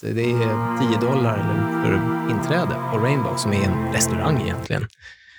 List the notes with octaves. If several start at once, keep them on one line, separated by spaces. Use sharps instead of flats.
A#2 F3 A#3
E3 A#3 E4 G4
C3 F3 A#3 E4
F2 C3 E3 A3 C4